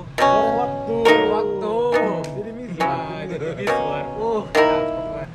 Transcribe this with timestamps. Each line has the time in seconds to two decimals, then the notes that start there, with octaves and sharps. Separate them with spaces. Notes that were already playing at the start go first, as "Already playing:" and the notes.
0.18 B2 F#3 C#4
1.05 A#3 D#4 F#4 A#4
1.92 E3 B3 D#4
2.80 F#3 C#4 E4
3.67 B2 A#3 C#4
4.55 D#3 A#3 E4 A#4